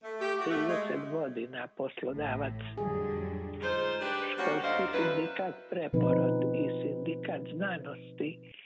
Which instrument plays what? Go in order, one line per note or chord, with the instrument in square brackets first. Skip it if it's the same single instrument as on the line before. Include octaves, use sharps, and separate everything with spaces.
[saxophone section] A3
G4
F#4
A3
G#3
[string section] A1 A2
[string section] F2 D3 F#3 [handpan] G3 G#4
[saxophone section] G#3 D#4 F4 C5
D4 G4 B4
G3 A#3 C#4 F#4
D2 D3 D#4 C5 D5 F5
F#2 E4 A#4 B4
[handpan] B2 D3 F3 C4 D#4 B4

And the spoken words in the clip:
30 godina poslodavac. Školski sindikat Preporod i sindikat znanosti